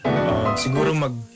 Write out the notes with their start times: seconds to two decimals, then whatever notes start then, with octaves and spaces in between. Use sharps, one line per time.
0.04 B2 D3 E3 G#3 A3 B3
0.16 F2 D4 F#4 D5 F#5
0.30 F#1
0.45 B3 E5 C6 D#6
0.58 D7
0.75 G3 A3 G4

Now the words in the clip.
Um, siguro mag